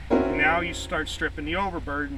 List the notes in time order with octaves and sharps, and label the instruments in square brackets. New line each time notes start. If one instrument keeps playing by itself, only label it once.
[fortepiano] C4 C#4 E4 F#4 A#4 C#5